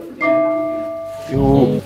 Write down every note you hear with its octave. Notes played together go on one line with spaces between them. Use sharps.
D#4 E5 D6 C7
A#1 G#3
D3 G#3 B3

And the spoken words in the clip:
Eu